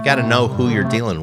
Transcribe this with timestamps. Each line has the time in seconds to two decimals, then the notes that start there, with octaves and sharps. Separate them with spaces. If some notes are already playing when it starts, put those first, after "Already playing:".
Already playing: A3
0.09 C3
0.26 A2
0.45 C3 G3
0.55 G2
0.65 D3
0.73 C3 C4
0.83 A3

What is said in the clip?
gotta know who you're dealing